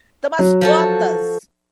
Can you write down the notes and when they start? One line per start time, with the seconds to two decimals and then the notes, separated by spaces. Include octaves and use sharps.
0.39 F#3
0.61 F3 F#4 A4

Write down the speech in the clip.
Então, as cotas